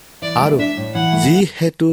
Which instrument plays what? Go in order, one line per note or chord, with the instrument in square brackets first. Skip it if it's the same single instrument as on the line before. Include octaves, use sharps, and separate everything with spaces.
[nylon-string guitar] E3 [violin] D5
[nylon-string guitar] A3
[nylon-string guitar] D4 [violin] E5
[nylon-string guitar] A2
[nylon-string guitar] E3 [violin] F#5
[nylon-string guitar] A3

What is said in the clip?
আৰু যিহেতু